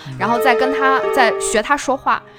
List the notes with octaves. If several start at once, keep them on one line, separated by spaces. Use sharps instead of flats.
A4 D#5
G4